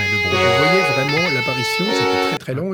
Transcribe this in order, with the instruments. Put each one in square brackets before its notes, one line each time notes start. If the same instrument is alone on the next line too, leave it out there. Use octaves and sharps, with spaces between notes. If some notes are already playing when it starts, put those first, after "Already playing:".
Already playing: [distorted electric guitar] G#4
[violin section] F#4 A#4 C#5 F#5
[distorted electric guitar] A4
G#4
A4
[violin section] C#4 F#4 A#4